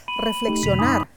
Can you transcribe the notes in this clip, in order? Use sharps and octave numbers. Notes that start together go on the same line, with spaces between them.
B5 D#7 F#7
F#7
A3 D#4 G4
E2 B2 D3 B6 F7
F#2 D#4 G#5 B5 D6 D#6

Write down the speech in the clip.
reflexionar